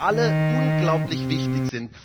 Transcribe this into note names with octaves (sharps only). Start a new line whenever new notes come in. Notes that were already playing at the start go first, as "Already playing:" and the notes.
D#3
C3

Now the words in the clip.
alle unglaublich wichtig sind.